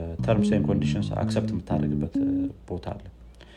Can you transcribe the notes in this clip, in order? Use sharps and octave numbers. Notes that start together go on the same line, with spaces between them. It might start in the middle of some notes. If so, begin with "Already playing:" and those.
B1
G#3
D2
D2
G#1
A2
D2
C#4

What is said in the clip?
terms and conditions accept የምታደርግበት ቦታ አለ።